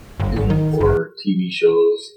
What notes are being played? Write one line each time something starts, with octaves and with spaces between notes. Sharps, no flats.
G1
G#1
D#3
F#1